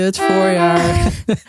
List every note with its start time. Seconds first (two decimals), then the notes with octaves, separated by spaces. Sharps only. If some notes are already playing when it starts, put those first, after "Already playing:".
0.19 E4 G4
0.57 F4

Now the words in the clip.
het voorjaar.